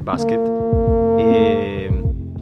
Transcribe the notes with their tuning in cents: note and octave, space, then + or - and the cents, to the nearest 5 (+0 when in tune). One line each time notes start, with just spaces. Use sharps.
A#3 -35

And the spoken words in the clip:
basket e